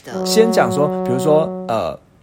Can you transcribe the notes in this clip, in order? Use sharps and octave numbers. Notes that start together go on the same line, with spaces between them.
F#3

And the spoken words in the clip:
先讲说，比如说呃。